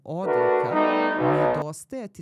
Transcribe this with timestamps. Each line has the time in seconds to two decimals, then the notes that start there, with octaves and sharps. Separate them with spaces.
0.24 A3 D4 F#4 A#4 B4
0.72 G3 A3 B3 D#4
1.18 B1